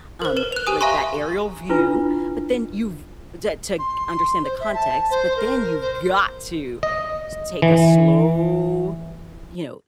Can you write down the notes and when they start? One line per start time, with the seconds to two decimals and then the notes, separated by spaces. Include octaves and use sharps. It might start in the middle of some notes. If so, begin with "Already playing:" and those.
0.22 A#4 C5
0.37 B4 E7
0.52 F#6 F7
0.67 G4 G#5 D#6
0.81 E5 F5 G#5 A#5 C6 C#6
1.69 D4 E4 F4 B4
3.79 C6
4.07 C6
4.44 C5
4.60 E5
4.75 A5
5.11 C5
5.37 A#4
5.81 C5
6.83 D#5
7.62 E3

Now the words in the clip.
um like that aerial view but then you've to, to understand the context but then you've got to take a slow you know